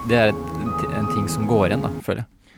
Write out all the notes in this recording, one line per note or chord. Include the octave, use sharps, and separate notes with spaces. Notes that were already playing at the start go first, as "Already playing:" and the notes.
Already playing: E2 C#6
C#3
E2
E3
E2 D#6
C#3
E2 D#6
E3
E2
C#3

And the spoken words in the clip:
Det er et, en ting som går igjen, da, føler jeg.